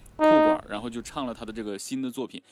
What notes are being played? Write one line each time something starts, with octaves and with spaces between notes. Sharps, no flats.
D#4